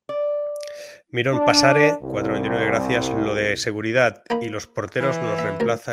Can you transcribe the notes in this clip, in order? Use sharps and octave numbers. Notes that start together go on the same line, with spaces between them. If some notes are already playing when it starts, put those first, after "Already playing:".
D5
D4
C2
A#3 D#4 B5
E3
E5
D2 A#4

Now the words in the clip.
Mirón Pasare, 429, gracias. Lo de seguridad y los porteros nos reemplaza